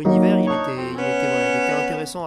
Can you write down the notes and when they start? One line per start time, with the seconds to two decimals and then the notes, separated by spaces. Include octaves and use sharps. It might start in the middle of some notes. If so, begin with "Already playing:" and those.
0.05 F#3 A#3 D#4
0.47 D4 D#4 C#5 C#6
0.77 F2 C4
0.96 B3 C#4